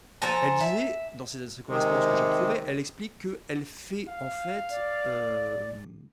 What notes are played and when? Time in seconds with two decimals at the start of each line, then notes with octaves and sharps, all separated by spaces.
0.22 F3 A4 G#5 A#5
0.60 E5
1.69 C3 D#3 G#3
4.08 F5
4.71 D5